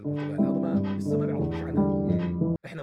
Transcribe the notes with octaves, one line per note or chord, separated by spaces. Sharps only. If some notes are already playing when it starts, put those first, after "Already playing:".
D3
G3 C4 E4
G2
D3 A3
E2
D3 G3
F2
E3